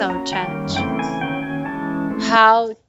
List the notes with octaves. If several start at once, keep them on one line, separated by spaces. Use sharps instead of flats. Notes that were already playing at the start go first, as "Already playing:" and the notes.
Already playing: F#3 A#3 C#4
A#5
D#3 G3 A#3 C#4 G5
C#3 E3 A3 C4 G5
G#5
D#3 F#3 A#3 C#4 G5
G#5
E3 G#3 C#4 A5
E3 A3 C4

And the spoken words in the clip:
our challenge. right. How